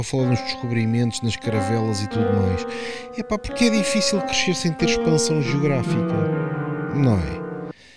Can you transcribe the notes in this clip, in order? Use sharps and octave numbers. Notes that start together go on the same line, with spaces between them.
C#4
C4
C#4
C4
A#3
B3
C#4
C#4
C4
A#3
A#3
F3
F3
F3
E3
D#3
C#3
D3